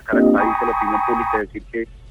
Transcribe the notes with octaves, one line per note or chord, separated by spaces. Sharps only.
A#3 C4 D4 F4 G4 D#5
G5 G#5 A#5 B5 C#6 D#6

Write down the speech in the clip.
cara al país, a la opinión pública, decir que,